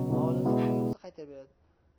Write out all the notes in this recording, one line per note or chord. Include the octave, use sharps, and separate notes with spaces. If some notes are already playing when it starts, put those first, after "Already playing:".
Already playing: C#2 B2 F#3
C#2 B2 F#3
B2 G#3 B3 E4